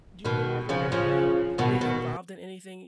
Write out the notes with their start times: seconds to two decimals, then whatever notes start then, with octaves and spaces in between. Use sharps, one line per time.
0.25 B2 D#3
0.69 C#3 F3
0.92 C#3 F3
1.58 B2 D#3
1.81 B2 D#3